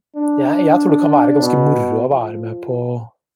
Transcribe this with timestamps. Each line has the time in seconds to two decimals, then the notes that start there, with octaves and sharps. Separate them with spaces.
0.16 D4
1.42 B2
2.11 F3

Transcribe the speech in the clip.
jeg, jeg, tror det kan være ganske moro å være med på,